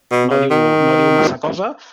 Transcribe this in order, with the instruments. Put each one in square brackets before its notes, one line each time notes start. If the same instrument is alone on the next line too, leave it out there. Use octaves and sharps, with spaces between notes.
[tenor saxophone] B2
C#3
D#3